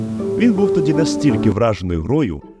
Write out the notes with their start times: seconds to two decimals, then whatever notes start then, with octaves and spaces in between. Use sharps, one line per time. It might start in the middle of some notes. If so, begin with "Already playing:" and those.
Already playing: A2
0.19 G3
0.56 G4
0.93 D4
1.30 A2